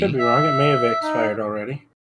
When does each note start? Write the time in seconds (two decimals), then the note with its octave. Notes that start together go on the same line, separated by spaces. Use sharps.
0.18 E5
1.03 D#4